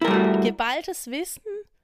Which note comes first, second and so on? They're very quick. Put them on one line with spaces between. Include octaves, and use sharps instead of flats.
E4 A#4 G3 A3 F#4